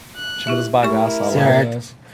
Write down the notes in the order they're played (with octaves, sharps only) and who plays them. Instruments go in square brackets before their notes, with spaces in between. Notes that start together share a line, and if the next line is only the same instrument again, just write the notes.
[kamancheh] F#6
[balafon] E4 G4 E5
[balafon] A3 G4 C#6 [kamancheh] E4 A#4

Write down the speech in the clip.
Time dos bagaça lá. Certo.